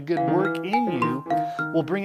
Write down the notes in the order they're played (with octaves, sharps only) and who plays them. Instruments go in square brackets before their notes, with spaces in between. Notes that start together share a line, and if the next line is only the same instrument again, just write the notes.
[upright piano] E3 [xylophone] F5
[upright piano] D#3
E3
[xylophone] F6
G#5
[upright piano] F3
E3
[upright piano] D#3 [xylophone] C6
[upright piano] E3
[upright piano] D#3 [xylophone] F5
[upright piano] D#3 [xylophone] F6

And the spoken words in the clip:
good work in you will bring